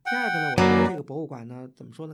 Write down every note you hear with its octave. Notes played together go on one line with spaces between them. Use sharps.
F#5 G5
F#2 F#3 A#3 D#4 B4 D5